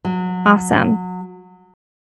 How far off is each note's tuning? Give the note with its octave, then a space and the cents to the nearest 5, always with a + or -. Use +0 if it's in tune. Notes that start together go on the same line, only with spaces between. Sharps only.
F#3 -25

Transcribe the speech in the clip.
Awesome.